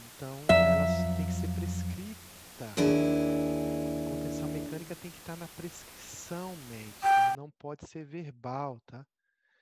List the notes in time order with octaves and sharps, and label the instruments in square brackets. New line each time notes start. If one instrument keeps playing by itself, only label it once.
[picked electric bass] F2 F3 F#3 [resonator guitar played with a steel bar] E5
[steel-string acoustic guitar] D#2 D4 E4 G#4
[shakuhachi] G5